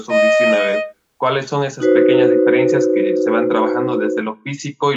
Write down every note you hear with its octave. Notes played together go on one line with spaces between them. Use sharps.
D#5
D#4 F#4 B4 C5